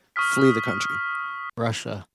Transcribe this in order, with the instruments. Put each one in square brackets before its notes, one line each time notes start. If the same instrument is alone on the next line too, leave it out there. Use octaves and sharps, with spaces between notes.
[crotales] C#6 D#6 F6 B6